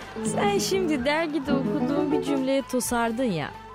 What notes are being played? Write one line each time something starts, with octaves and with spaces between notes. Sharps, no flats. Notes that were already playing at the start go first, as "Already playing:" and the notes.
A3
A2 E3 G#3
A3
G#3
G#3
A3
C#3 E3 G#3 B3
G#3
B3 D#4
E4
D#4 F#4
F#4 A4
E4 G#4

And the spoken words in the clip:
Sen şimdi dergide okuduğun bir cümleye tosardın ya.